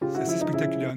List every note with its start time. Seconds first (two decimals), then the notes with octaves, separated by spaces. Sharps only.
0.01 C#3 F4 G4
0.15 E4 F#4
0.27 F3 E4
0.41 D#4
0.53 C#3 E4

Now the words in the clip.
C'est assez spectaculaire.